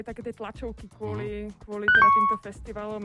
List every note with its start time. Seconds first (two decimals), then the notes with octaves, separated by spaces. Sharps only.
1.88 F#6
1.95 G6
2.02 C#6